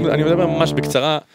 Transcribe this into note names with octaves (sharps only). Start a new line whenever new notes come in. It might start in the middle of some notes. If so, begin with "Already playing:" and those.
Already playing: D2 D3
E4